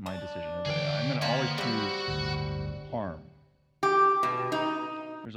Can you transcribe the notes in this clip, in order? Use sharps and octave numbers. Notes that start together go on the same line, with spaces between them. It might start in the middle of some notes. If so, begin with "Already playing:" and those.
D4
D3 E3 G#4 G5
A#3 B3 C5
G3 C4 F#4
G1 D2 A2
G4
B2
D#4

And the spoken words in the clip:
my decision. If uh, I'm going to always choose harm. There's